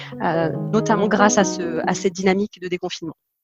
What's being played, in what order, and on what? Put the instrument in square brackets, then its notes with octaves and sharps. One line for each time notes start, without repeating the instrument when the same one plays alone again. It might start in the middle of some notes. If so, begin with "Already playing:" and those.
Already playing: [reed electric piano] C#3
[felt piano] B3
F#4 C#5 E5
[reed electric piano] C#3
[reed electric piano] D#3 [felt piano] G#3
[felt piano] D#4 G#4 D#5
[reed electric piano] E3
[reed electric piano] F#3 [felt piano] G#3
[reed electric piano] B3 [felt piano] D#4 G#4 D#5
[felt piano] F#3 [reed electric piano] D#4
[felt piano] B3 F#4
F#3